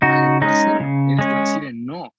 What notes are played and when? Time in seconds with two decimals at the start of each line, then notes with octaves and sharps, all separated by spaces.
0.02 C#3 D#4 F#4
0.42 G#3 C#4 D#4
0.80 C#3
1.19 G#3 C#4